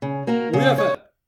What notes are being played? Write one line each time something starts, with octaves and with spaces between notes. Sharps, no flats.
C#3
A#3 F#4 A#4
C#3
C#5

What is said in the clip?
五月份，